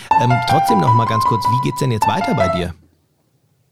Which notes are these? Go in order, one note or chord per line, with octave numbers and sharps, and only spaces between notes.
A5
F5
G5
B5
B5
C6
B5
B5
A5
F5
E5